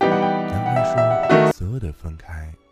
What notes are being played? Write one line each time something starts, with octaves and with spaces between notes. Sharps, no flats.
E3 G3 B3 D#4 G4 G5
F#5
G5
F#5
E5
E5
F#5
E5
D#3 A3 D#4 F#4